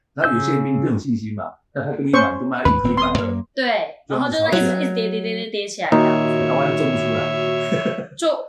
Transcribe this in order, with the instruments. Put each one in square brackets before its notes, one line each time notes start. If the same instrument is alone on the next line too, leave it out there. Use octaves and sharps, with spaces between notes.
[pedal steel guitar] C#3 G#5 E6 G6
[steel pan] C#4 C5 C#6
[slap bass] D#2 G#2 [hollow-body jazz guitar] B4
[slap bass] D#1 B3 C4
[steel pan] C6 D#6
[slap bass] F#2 A#3
[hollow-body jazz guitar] F#3
[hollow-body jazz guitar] A#2 D#3 [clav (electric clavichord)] D#4 [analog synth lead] F#4 [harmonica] C#5 E5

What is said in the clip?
然后有些人比你更有信心嘛，那他跟你买，你就卖一颗一百二，对，然后就是一直一直跌跌跌跌跌起来这样子，啊，万一种不出来，就